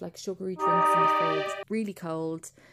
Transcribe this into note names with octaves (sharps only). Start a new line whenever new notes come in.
D#4 G4 D5 D#5